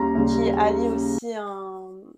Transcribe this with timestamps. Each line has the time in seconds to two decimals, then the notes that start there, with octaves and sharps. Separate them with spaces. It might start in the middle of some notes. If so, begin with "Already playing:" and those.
Already playing: D#2 C#3 G3 A#5 C6
0.15 D#2 C#3 G3